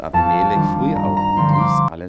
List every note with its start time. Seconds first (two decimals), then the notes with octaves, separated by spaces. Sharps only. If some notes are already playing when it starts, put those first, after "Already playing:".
0.13 F2 A5
0.55 D#3 G3 D4 F4
0.95 G2 A#5
1.17 A#5
1.37 D3 F3 C4 C6
1.53 C6
1.58 D6